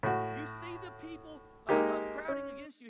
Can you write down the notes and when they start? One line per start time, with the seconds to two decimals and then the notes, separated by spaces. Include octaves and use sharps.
0.03 A2 F#4
1.69 G#3 A#3 D#4 G4
2.28 C#4